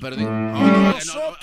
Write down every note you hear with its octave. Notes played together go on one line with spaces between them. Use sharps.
A2
G3 A3 C#4